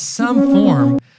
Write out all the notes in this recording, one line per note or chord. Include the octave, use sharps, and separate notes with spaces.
C#4
B3
C#4
C#4
B3
C#4